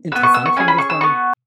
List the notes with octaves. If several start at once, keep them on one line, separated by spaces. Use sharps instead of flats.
B3 F#4 E6
C#6
E6
C#6
C#4 E4 G#4 G#5
B5
C#6
E6
B3 F#4 C#6